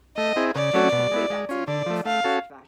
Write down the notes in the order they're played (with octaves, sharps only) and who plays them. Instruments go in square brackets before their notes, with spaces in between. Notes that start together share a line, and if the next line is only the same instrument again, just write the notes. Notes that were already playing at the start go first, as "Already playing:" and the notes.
[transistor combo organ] A3 [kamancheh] D#5
[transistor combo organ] C4 E4 G#4
[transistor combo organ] C#3 [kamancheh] D5
[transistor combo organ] F#3 A3 C#4 F#4
B2
G#3 B3 E4
G#3
C#4 F4
[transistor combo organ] D3 [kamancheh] D5
[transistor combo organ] F3 A3
[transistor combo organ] A3 [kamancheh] F5
[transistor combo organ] C#4 F#4 A4